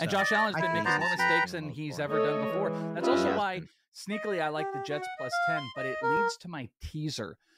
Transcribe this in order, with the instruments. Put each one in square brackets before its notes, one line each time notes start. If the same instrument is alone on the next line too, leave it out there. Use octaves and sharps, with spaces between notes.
[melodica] D5 D#5
E4
B3 C5 D5 A#5
A5 A#5
B4 G5 A#5
[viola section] A3 A4 C#5 D#5
E3 G#3
G3 C#4 F4 B4 D#5 E5
[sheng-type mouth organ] D#5
G4
G4
F#4
F#5
D#5
F5
C6
D#5
A#4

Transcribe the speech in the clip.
and so josh allen's I been making more mistakes than he's ever done before that's also has why sneakily i like the jets plus 10 but it leads to my teaser